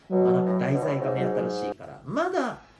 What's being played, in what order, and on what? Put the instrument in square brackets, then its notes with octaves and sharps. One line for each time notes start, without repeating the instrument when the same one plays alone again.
[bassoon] B2 [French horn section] F#3
[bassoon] A2
B2
A2
G#2
[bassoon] G#2 [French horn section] F#3